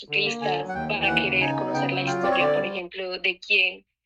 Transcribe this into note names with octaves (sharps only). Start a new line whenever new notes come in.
D3
A#3
D3 G#5
F#3
F#5
D#2 G5
E3
G5
D#2 F#5
C#3
D#4 G#5
B3
C#3 G5
F#3
F4 G5
C4 D5
C#5
D3 D5
G3